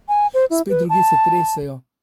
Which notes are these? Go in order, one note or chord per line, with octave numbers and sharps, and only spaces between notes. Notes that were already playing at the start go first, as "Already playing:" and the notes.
G#5
C5
E4
B4
A5